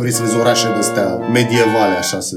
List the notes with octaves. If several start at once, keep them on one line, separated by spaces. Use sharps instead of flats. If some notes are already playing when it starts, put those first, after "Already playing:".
A#2 C#5 F5
E4 E5 A5
F#5 G5 A5 C#6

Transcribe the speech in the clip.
vrei să vezi orașe de-astea medievale, așa să